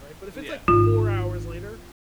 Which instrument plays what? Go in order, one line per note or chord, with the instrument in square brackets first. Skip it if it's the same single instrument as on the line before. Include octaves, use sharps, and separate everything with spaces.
[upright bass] G#1 [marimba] F4